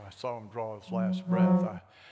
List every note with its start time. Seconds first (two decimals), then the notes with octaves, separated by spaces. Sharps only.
0.88 F#3
1.25 F3 F#3